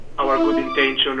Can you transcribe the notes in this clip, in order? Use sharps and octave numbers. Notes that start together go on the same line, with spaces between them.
E4
D6